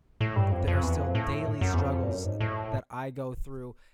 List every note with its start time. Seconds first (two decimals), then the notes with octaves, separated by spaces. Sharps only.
0.21 A2
0.36 G2
0.52 F2
0.67 F2
0.83 E2
0.99 F2
1.15 A2
1.61 F#2
1.74 E2
1.78 F2
2.03 G2
2.09 F#2
2.24 G#2
2.41 A2